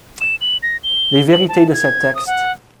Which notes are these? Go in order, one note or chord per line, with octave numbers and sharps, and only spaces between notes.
E7
F#7
A#6
G7
F#7
A5
G#6
D#6
F#5